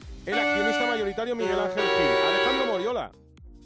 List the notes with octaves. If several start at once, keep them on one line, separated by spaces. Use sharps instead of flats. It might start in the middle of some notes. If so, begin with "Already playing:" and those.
D4 F#5
F#3
E4 F#4 G4 A#4 C#5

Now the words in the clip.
el accionista mayoritario Miguel Ángel Gil. Alejandro Moriola.